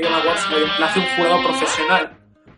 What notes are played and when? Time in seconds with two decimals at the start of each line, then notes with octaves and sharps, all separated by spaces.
0.03 G#3
0.07 A#3
0.17 C4
0.27 G#3
0.37 G3
0.50 G3
0.66 G3
0.80 G#3
0.94 C4
1.70 C5
1.80 A#4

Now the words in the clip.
Game Awards la hace un jurado profesional,